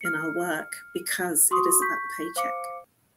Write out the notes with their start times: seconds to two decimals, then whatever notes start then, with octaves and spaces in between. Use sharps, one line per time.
0.01 F6 C#7
1.51 F#4 C6 C#6 D#6
1.82 C#6 G6 B6
2.36 C5 F5 D6 C#7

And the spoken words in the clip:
in our work because it is about the paycheck.